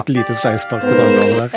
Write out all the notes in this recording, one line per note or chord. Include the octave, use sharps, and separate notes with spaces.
G4 D5
F5
G#2 B3 A#4 C5